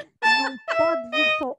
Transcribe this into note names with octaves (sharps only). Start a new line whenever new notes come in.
A5
E5
D#5